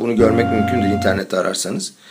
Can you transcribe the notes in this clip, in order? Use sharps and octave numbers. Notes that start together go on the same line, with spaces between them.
F#2 A#2 C#4 F5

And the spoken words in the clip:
Bunu görmek mümkündür internette ararsanız.